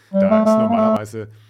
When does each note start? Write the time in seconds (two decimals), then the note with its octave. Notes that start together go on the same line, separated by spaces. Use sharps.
0.14 G3
0.30 A3
0.45 A3
0.69 A#3
0.76 A3